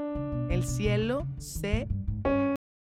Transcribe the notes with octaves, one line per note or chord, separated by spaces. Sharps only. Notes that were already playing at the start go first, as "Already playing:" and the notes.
Already playing: D4
C#3
B2
B2
B2
B2
C#3
C#3
D3
D#3
A2
G2
G#2
G2 C#4